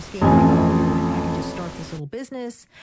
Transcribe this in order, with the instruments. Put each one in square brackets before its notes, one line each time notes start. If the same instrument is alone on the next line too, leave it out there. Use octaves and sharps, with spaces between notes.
[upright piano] A1 F2 G#5